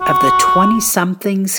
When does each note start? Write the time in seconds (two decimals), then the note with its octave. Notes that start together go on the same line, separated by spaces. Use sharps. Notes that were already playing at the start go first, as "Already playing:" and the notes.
0.01 F#4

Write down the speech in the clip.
of the 20 somethings